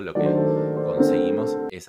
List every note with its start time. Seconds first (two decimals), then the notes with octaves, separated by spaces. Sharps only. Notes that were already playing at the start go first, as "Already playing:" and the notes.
0.15 D#3 F#3 A3 D4 D5
0.26 C5
0.36 A4
0.46 A#4
0.56 A#4
0.77 C5
0.97 D3 A3 C4 A#4
1.38 A4